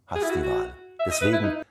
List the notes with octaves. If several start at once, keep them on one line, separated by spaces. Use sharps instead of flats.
G#4
E4
F#4
F#4
E5
D#5
B4
E4
D#4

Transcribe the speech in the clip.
hast die Wahl. Deswegen